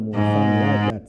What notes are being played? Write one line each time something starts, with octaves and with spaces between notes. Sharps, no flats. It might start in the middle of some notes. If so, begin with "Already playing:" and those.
G#2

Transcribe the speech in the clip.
more song like that